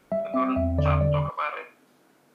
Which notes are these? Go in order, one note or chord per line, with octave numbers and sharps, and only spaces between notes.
G3 E5
C4 E5
E2 E5
D3 D5
G3 D5